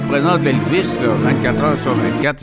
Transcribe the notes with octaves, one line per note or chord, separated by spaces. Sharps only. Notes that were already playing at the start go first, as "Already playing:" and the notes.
Already playing: C#3 F3 A3 E4
F#2 D3 F3 A#3 D#4 F4
A2 E3 A3 E4 F#4
A#2 F3 A#3 D4 D#4 F4